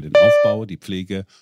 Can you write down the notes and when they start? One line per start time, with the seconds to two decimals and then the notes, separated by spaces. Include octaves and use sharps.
0.15 D5